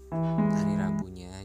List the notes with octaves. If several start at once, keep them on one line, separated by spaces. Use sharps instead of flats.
E3
G#3